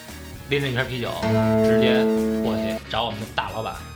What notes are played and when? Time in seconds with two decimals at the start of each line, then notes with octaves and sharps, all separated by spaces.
1.22 A2 A3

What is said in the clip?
拎着一瓶啤酒直接过去找我们的大老板。